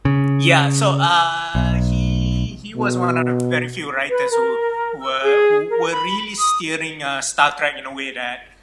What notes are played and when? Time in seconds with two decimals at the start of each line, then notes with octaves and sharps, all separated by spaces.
0.05 C#3
1.55 B1
2.76 B2
4.09 B4
4.30 A#4
4.99 E6
5.23 G#4
5.69 A#4
5.91 B5
6.38 D#6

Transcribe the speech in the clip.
Yeah, so uh, he he was one of the very few writers who who were who were really steering uh, Star Trek in a way that